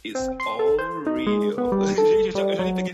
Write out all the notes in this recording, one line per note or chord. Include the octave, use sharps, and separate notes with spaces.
C4
C6
A4
C5
D#4
G#3
B3
G3
A4
G3
F#3